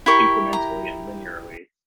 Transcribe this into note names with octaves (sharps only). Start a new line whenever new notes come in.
E4 G4 A#4 C#6
A#5